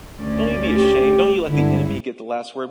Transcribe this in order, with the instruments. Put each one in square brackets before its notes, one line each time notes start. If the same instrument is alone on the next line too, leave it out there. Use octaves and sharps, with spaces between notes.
[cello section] D2 C#4 D5
[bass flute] G4
[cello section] G2 G#3 E4 [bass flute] D3